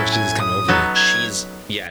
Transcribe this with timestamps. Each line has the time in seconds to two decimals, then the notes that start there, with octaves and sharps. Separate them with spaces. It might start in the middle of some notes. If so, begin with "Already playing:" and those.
Already playing: A2 F#3 C#4 E4 A4
0.12 G#5
0.40 D#6
0.68 F#3 B3 D#4 A4
0.96 G#6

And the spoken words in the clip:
or she's just kind of over you? She's yeah